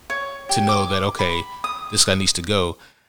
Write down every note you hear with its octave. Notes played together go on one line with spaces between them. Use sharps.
C#5
G4
D6
B5
D#6